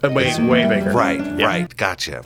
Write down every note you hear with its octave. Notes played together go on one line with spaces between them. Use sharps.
D#5
D#3
A#3
E3
G3
G3
C#4
D4
F3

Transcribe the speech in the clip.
Uh, way- It's- way bigger. Right, Yeah. right, gotcha.